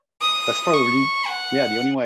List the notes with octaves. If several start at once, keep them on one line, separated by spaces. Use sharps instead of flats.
D#6
C#6
F#5